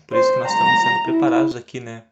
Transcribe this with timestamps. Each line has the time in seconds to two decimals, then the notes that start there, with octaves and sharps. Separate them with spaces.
0.13 C5
0.48 A#5
1.06 E4